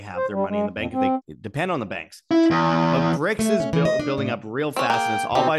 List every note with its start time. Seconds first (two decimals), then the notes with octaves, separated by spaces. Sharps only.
0.17 C5
0.32 G3
0.49 G#3
0.72 F2
0.93 C4
2.31 E4
2.50 E2
3.39 A3
3.60 C#4
3.73 E3
3.85 D#5
3.99 D4
4.18 A2
4.76 C4 C#4
4.90 A#3 G#4 G5
5.35 B2 C4 D#4 G4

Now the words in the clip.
have their money in the bank, if they depend on the banks. But BRICS is build, building up real fast, and it's all by